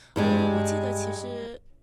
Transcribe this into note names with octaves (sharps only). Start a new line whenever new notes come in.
G2 G3 G#3